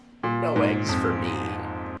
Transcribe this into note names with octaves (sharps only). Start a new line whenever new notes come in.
A#2
G#2
F2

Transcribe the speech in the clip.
No eggs for me.